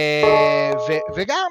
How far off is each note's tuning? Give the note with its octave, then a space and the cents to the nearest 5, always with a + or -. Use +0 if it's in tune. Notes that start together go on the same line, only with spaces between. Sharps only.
A4 -40 D#5 +0 C#6 +0